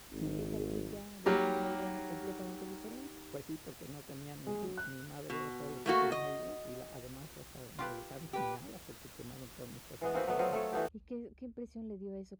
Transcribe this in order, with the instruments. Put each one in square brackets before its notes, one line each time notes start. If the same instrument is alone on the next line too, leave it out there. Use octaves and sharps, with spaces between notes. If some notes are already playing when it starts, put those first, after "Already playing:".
[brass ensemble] G#1
[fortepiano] F#3 G3 A#3 [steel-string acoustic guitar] D#4 G4
[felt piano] G#3
F#3
F#6
[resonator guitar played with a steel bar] B2
A3 A#3 F#4
D#5
[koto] F4 G4 B4
[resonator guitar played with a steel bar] G4 B4
[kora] E3 G#3 B3
A#3 C4 F#4 B4
F#3 A3 B3
F#3 C4 F4 D#5
A3 A4 C#5
E3 A3 B3 G4